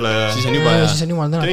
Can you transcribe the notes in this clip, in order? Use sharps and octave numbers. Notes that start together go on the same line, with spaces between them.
C#5
A#4